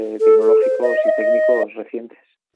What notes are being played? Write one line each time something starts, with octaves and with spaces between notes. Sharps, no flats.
A4
A4
C5
D#5
E5
D#5